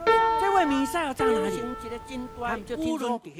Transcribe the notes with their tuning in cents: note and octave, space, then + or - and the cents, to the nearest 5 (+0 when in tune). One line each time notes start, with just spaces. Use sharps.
A4 +40
A4 +15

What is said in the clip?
这位弥赛亚在哪里？他们就听说，